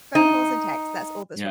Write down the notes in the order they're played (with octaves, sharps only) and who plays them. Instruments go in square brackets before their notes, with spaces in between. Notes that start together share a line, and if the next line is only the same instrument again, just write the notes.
[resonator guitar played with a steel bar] D#4